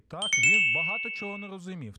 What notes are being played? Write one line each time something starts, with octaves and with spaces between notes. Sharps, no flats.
G7
C#7
E7
F7